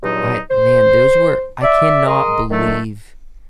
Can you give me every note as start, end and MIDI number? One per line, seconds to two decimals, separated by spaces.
0.03 0.37 40
0.03 0.37 43
0.03 0.37 46
0.03 0.37 54
0.03 0.37 63
0.50 1.47 72
1.62 2.04 74
1.62 2.04 76
2.06 2.41 56
2.06 2.41 70
2.06 2.41 75
2.06 2.41 84
2.06 2.41 87
2.50 2.78 50
2.50 2.78 51
2.50 2.78 54
2.50 2.78 57